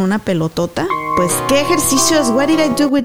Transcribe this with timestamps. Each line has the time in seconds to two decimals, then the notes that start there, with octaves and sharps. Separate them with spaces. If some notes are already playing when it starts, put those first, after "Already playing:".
0.90 D#3 C6 C#6
1.29 B2 B3 C#4
1.63 E3
1.96 E4 G4
2.52 E3 C#4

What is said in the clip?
una pelotota. Pues, ¿qué ejercicios? What did I do with